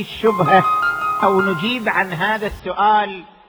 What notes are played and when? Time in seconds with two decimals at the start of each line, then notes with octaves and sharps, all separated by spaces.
0.27 C6
0.45 D#6
0.64 D#6
0.82 F6
1.01 D#6
1.20 C6
1.39 F6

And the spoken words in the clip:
الشبهة أو نجيب عن هذا السؤال